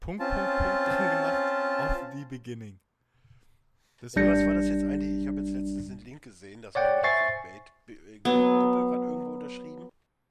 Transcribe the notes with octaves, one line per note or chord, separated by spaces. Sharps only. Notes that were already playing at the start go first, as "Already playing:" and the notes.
C4 C#4 F4 A5
A1 G3 D4 G6 A#6 C#7
C#5 D5 F#5 G5
C5 E5 G#5 C#6 A6 C7
F#3 B3